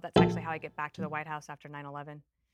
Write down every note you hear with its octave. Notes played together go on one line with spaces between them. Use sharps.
A#1 A4